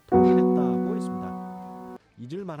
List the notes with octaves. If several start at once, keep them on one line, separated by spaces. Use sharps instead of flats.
F#3 B3 F#4